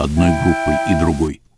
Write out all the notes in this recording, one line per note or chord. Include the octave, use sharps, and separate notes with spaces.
E4 G5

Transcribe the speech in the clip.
одной группой и другой.